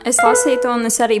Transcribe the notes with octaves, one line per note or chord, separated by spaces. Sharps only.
F5
A4
B4